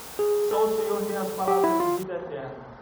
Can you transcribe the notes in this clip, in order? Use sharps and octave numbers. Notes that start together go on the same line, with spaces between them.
G#4
A4
G4
E4
F4